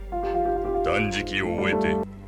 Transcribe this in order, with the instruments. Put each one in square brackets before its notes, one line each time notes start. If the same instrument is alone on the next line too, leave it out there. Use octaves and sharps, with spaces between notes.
[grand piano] F4
G4
F4
G4
F4
G4
F4
A3
G3
A3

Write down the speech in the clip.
断食を終えて